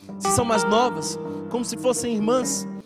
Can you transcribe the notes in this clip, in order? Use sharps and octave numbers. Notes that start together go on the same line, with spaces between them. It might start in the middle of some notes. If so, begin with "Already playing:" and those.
Already playing: G2
G3
G4
E4
G#3 A#4
G2
E3
G2
E4
D#3
A#3
D#3
G3 C#4